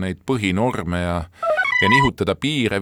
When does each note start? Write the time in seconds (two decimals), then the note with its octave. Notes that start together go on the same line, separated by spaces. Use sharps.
1.42 E5
1.50 D#5
1.57 F#5
1.65 C#6
1.72 B5